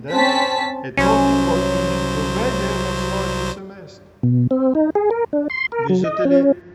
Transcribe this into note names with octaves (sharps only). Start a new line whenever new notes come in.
C4 C#4 A5 B6
C2 F#3 C#4 C5
B2
C4
D#4
G#4
A#4
D4
C6
A#4
F#3
D#5
C#4